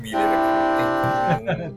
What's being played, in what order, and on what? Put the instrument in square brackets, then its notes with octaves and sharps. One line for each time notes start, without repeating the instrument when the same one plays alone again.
[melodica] C4 D4 G4 [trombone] E4